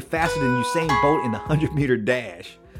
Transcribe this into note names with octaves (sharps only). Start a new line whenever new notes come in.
B4 F#5
G#4 B5 C#6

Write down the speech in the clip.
faster than Usain Bolt in the 100 meter dash.